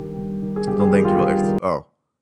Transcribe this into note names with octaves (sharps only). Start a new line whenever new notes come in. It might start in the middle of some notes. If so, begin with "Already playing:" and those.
Already playing: G2 D#3 G4
G2
D#3
G#4
G2 G4
G#4
D#3 G4
F4
G2
D#3